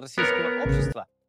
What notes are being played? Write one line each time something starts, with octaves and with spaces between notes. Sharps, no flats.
B3 A#4 C#5
A1 C#3